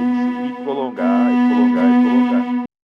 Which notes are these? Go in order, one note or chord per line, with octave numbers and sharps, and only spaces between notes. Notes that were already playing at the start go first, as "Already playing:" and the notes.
Already playing: B3
B3
B3